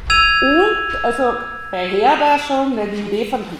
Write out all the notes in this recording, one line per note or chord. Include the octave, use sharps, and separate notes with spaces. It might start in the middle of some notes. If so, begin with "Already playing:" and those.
E6 G#6 D#7 F7